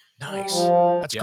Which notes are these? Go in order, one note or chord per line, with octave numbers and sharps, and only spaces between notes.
G3
F3